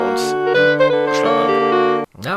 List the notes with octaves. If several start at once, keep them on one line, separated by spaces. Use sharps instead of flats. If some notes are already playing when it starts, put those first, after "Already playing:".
Already playing: A#3 F#4
D3
A#4
D3 B4
C5
D3 B4
C5
A#3 C#5
G4
D3
F#4